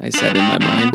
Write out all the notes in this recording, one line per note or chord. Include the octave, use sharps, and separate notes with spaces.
D4 B4
D4 G5
E2 C4
B3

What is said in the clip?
I said in my mind.